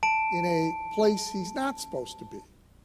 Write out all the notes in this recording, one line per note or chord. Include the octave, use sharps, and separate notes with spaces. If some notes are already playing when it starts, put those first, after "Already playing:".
A5 D7